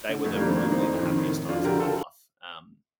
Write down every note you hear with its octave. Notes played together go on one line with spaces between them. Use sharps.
D3
F2 A3
G3 A#3
D#3 A3 C4
A2 A#3 D4
A2 C4 D#4
F2
D#3
A2
A2
F2 D4 F4
D3 G4 A#4
F4 A4